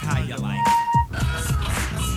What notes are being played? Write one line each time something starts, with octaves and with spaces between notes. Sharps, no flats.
A#5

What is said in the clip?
how you like.